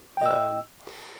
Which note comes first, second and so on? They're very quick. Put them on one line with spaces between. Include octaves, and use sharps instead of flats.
G5 D#5 E6